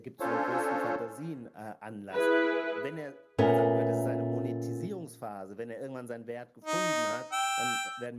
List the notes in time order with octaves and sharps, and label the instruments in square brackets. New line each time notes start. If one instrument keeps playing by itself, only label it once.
[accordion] C#4 D4 F4 A4 C5 C#5
[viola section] E4 G#4 B4
[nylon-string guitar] A#2 A3 B3 C#4 A#4
[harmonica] D#4
G5 E6